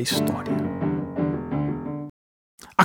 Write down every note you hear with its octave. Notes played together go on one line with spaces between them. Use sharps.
G2 D3 F#3 A3
G1
G2 D3 F#3 A3
F#1
E2 D3 G3 D4
F#1
E2 D3 G3 D4
E1
D2 D3
E1
D3